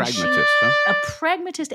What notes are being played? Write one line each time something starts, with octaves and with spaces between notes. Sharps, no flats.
D5